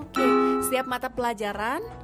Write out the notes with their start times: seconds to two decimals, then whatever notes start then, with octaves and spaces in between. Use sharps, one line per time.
0.16 C4 F4 G#4 E6